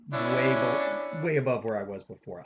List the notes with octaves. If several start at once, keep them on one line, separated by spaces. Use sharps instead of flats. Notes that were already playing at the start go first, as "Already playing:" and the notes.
C#4 D4 E4